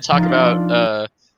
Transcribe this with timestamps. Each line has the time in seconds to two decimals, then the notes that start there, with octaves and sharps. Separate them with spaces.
0.12 F3
0.17 D#4
0.23 F4
0.28 D4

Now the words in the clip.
to talk about uh,